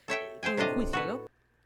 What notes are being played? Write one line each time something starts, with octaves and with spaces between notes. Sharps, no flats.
A4 C#5 E5 G5
C5 F5 G5 G#5
A2 C3 D4 F4 D#5 F5
F#4 A4 B4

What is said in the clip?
eh, todo un juicio no